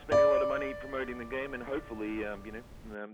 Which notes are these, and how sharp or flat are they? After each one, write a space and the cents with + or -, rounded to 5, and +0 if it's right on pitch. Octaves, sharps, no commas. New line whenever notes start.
D5 +0 B5 +0